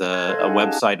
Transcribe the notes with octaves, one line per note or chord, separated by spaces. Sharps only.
C6 F#6 G#6
A4 D#5 F5 C6 F#6
D#4 G#4 F5 F#5 G#5
C#4 G4 A5